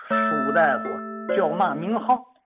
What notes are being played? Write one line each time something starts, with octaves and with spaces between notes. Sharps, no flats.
A3 C#5 E6 A6
G4
F#4 C5 D5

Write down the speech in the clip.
苏大夫叫嘛名号。